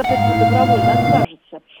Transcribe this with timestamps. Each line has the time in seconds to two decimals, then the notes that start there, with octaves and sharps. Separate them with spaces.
0.05 F#5
0.09 G#2 F5
0.27 A2
0.46 A2
0.64 A#2
0.81 B2
1.07 D3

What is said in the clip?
от этого добровольно откажется?